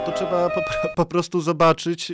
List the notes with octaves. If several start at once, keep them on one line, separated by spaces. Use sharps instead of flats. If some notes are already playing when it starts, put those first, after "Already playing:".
Already playing: B2 G#3 C4 D#4
E5
D#5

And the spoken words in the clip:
To trzeba po, po prostu zobaczyć.